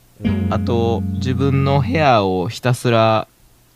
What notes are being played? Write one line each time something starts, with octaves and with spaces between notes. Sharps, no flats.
F#2 G#3 A#3